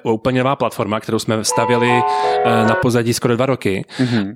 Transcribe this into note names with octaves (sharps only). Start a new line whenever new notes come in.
B4 A5 B5
G#4 F#5 A5 C6
G#4 B4 D#5 F5 F#5
C#6
F#4 C5 C#5 E5 A#5 F#6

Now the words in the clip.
úplně nová platforma, kterou jsme stavěli uh, na pozadí skoro dva roky mm-hmm.